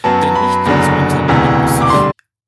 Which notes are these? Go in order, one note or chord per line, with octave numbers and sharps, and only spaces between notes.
F#2 F#3 B3 A5
B5
F#1 E2 D3 F#3
E1 D2 C3 E3
D6
D3 G3 C6